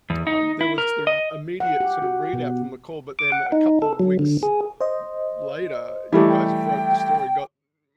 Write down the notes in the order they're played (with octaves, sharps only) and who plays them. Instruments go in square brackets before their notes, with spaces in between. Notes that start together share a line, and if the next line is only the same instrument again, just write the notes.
[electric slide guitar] E2
D#4
E4
A#4
D#5
[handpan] F#5
G4
F#4
B2
[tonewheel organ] D6
F#5
D#4
A4
F#3
D3
G#4
[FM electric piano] C5 D#5
[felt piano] E3 G3 A3 [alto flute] G4
[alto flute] G5